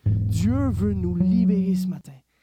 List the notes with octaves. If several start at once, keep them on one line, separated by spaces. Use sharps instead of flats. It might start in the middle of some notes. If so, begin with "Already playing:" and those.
E1 G#2
F#3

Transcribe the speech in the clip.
Dieu veut nous libérer ce matin.